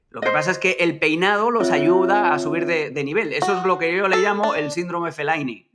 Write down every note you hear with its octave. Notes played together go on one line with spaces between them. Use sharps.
C5 D#5
C4 F4 C#5 E5
F#4
A4
D4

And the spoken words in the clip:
Lo que pasa es que el peinado los ayuda a subir de, nivel. Eso es lo que yo le llamo el síndrome Fellaini.